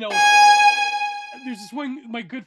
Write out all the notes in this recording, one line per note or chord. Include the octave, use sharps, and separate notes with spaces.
G#5